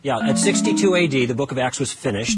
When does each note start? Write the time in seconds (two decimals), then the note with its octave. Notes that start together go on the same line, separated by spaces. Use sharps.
0.21 A3
0.32 F3
0.43 C#4
0.54 G#3
0.65 D#4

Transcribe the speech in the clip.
Yeah, at 62 AD, the book of Acts was finished.